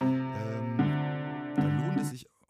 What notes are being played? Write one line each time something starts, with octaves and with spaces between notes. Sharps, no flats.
C3
D3
D3
D3